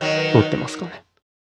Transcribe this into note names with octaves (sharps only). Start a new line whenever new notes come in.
D#3 F#3 C#5
B4
D#4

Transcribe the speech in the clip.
通ってますかね？